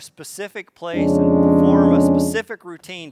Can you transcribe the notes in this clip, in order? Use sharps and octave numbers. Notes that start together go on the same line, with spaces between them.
F2 C#3 G#3 C#4 D4